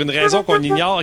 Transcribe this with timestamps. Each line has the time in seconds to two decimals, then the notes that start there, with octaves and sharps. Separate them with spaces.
0.20 G#4
0.31 G4
0.50 G#4
0.69 G4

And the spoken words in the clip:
une raison qu'on ignore,